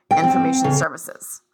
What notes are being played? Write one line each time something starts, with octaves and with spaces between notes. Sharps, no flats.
G5
C4
C#3